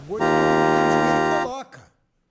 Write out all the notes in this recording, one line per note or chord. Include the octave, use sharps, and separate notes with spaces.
D#2 F4 G4 A#5